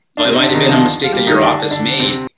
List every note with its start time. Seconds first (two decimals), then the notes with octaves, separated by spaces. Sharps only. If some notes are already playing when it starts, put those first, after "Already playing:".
0.17 D4
0.25 C3 C4
0.33 D#4
0.40 D3 D4
0.54 D#3 D#4
0.69 F3 F4
1.04 F4
1.12 G3 G4
1.27 D#3 D#4
1.41 D3 D4
1.71 D3 D4
2.00 C3 C4